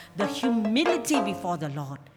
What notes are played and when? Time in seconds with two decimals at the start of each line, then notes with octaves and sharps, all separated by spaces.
0.20 D3 C#4
0.43 A#3
0.65 E5
0.86 A#3 G#4 E5
1.14 C#3 F3 E4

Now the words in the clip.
the humility before the Lord,